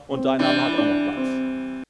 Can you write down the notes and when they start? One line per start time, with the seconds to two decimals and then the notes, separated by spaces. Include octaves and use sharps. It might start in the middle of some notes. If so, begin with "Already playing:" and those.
0.14 C4
0.39 E3 G3 D4
0.67 E4
0.78 D4
1.17 C4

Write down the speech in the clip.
und dein Name hat auch noch Platz.